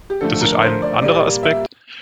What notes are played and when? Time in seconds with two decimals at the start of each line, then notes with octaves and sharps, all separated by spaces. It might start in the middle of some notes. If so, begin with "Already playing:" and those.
0.10 G4
0.21 D3 F3 A3 A4
0.31 A4
0.41 A#4
0.62 C5
0.82 D5
1.02 A#2 G3 A#3 D5
1.43 E5